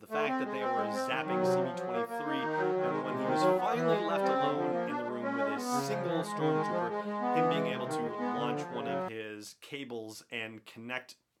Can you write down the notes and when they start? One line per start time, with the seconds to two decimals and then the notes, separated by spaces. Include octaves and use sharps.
0.10 A3
0.27 C4
0.44 G#3
0.60 C4
0.76 G#3
0.93 C4
1.09 D#3
1.26 F#3
1.42 C3
1.59 F3
1.75 F#3
1.92 A#3
2.08 A#3
2.25 D#4
2.42 D#3
2.57 F#3
2.75 D#3
2.91 G#3
3.07 C3
3.25 D#3
3.41 F#3
3.57 B3
3.74 E3
3.90 G#3
4.07 G3
4.23 C4
4.39 D3
4.56 F3
4.73 A#3
4.89 D4
5.06 G#3
5.22 C#4
5.39 G#3
5.55 B3
5.72 C#3
5.88 F3
6.05 E3
6.21 G#3
6.38 D#3
6.54 G#3
6.71 F3
6.88 G#3
7.05 G#3
7.21 B3
7.37 E3
7.53 G#3
7.70 C3
7.86 D#3
8.03 G#3
8.19 B3
8.36 D3
8.53 F3
8.69 C#3
8.85 F#3